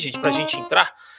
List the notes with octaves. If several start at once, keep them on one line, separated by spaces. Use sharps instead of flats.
C4
C#4
D#4
F4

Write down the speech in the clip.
gente, para a gente entrar.